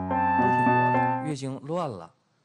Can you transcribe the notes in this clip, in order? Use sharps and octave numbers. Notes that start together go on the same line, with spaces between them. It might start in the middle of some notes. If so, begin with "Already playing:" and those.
Already playing: F#2
C4 A5
B2
B2
C4